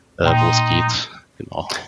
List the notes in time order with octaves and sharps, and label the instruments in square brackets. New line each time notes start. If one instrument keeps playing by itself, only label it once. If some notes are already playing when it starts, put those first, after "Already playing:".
[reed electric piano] A#2 G5 C6 [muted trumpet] D#4